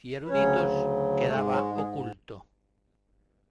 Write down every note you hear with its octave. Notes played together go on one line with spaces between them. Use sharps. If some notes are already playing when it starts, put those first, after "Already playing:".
B4
D2 C#3 F#3 C#4 C#5
G#2 G#3 A3 A4
F#3 F#4
G#3 G#4